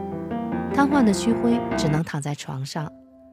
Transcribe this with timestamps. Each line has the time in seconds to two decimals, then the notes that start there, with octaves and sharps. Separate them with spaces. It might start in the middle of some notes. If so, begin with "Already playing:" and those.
Already playing: F2 G3 G5
0.12 E3
0.31 A#3
0.52 F2
0.71 G3
0.91 C2
1.12 F3
1.31 A#2
1.52 A#3
1.71 C2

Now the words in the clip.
瘫痪的屈辉只能躺在床上，